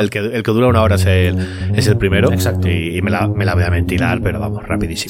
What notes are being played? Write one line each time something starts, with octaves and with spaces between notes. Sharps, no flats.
F#2
F#2
F#2
G#2
C3
A#2
F2
F#2
G#2
G#2
G#2
F#2
F#2
F2
F#2
C3
A#2
G#2
G#2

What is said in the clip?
El, que, el que dura una hora es el, es el primero. Exacto. Y, y me, la, me la voy a ventilar, pero vamos, rapidísimo.